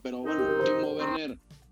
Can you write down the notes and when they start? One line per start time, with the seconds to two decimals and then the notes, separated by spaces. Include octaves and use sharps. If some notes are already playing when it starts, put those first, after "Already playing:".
0.24 D#3 C4 D#4
0.38 G4
0.49 A#4
0.59 C5
0.97 D#3 C4